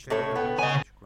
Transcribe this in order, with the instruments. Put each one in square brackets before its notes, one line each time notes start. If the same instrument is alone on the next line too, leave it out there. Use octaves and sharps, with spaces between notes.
[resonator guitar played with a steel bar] A2 A4 C#5
[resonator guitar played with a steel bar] B3 [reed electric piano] B4 F#5 G5
[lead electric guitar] C#3 G#5 [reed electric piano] C#5 D#5